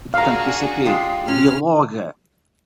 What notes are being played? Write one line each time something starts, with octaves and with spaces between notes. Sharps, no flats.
D4 F#4 G#4 F5 A#5
G#3 F4 G4
C#4 F6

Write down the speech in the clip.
E, portanto, o PCP dialoga